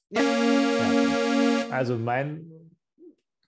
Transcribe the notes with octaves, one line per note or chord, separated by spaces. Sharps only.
A#3 C#4